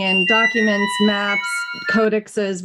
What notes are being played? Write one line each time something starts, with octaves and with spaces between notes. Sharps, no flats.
F7
B6
A#6
B5
C#7
F6
F6
A6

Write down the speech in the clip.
in documents maps codexes